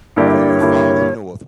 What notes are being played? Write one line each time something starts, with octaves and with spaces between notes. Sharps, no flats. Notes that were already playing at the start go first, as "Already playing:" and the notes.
G2 D3 A#3 E4 G4 D5
E5
C#5
D5
C#5
G2 D3 A#3 E4 G4